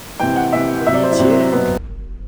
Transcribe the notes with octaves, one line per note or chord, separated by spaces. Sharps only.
C3 E3 G5
F#5
C3 E3 E5
C3 F#3 E5
D5
C5
E4
C3 F#3 C4
B2 F#3 B3